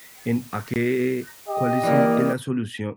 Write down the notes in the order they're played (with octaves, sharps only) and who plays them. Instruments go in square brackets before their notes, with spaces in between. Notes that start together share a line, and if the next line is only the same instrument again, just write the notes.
[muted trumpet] G4 [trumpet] D#5
[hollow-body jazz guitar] E3 A#3 [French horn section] D5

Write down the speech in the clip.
en a qué ¿cuál es eh, la solución?